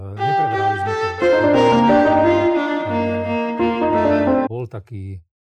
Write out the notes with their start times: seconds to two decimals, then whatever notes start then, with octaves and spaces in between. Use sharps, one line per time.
0.18 G4
0.52 G4
0.86 A4
1.21 F4 C5
1.33 D#4
1.43 D4
1.54 C4 A#4
1.72 A#3
1.88 D4 G4
2.05 D#4
2.23 F4
2.56 D4
2.90 A#3
3.25 A#3
3.59 A#3 F4
3.81 D#4
3.93 A3
4.05 D4
4.27 C4